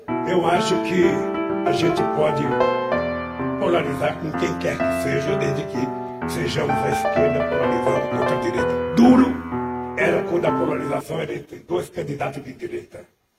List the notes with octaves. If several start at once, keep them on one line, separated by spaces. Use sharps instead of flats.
B2 E4
A3
E4
G3 E4
E4
G3
F4
E4
F4
A3 G4
A4
B2
B4
C5
E2 D5
C3
F2
F2
F2 E5
G3
B2
E2
A3 G5
G5
D5
E2 E5
D5
B4
B2 C5
C5
D5
B2
D5
C5
E2 B4
E2
B2
G3
C3 A4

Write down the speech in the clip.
eu acho que a gente pode polarizar com quem quer que seja, desde que sejamos a esquerda polarizando contra a direita. Duro era quando a polarização era entre dois candidatos de direita.